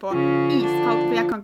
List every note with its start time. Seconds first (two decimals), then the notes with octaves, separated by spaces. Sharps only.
0.11 C#3 F3 C#4
0.62 D3 D4